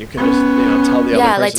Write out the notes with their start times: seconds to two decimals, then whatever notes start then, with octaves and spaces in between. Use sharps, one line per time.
0.17 B3 C#4